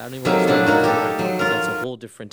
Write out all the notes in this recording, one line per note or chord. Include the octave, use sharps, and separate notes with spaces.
C3 F#3 A3 A#3 D#4 E5
A#2 F#3 D4 E4
A#3 D#4 F#4
G4 A4
F#3
F4 A#4